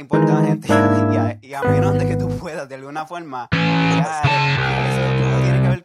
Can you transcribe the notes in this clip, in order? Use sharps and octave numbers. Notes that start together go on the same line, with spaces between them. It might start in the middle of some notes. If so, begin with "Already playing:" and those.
D#3 E3 G#3 D#4
G#2 A#3 D4 E4 E6 G#6
G#1 B3 B4
E3 C#4
C#3 A5
C2